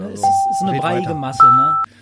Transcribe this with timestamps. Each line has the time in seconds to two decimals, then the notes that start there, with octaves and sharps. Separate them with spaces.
0.23 G5
1.40 E6